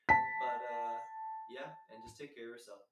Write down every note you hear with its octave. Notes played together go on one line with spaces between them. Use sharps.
A5 B6